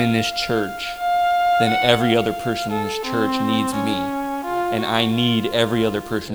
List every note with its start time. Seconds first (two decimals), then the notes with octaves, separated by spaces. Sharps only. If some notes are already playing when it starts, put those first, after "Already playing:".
Already playing: F5
0.97 F5
1.66 F#5
2.01 F5
2.70 A4
3.05 C4
3.74 C#4
4.44 F4
4.79 F#4
5.14 F4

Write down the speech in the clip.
in this church, then every other person in this church needs me. And I need every other person